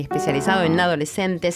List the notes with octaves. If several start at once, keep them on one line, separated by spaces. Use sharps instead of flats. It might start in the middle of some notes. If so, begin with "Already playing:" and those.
G3 F#4
D2
A3
F#2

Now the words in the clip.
especializado en adolescentes,